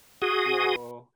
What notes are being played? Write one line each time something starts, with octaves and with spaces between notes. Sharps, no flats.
F#4 G#4 D#6